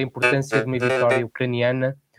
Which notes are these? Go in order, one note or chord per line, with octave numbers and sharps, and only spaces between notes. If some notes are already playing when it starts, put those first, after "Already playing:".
B2
A2
B2
C3
B2
C3